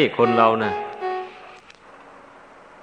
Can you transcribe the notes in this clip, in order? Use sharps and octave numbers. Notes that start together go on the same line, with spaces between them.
F#4
G#4
F#4